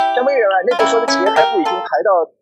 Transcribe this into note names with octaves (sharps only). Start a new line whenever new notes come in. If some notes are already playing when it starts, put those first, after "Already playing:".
Already playing: E4 G4
F4
E3 G3 A#3 C#4 E4
C#4 E4
A4
G4 A#4
F4 A4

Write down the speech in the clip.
像微软内部说的企业开户已经排到。